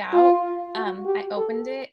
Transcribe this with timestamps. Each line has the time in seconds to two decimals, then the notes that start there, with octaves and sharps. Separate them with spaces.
0.13 F4
0.75 F#4
1.06 G4
1.37 A4